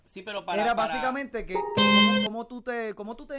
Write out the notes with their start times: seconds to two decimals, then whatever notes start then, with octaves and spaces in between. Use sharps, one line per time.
1.54 G4 G#4 A#5
1.78 G#3 C5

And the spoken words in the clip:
Sí, pero para Era para- básicamente que, que cómo, cómo tú te cómo tú te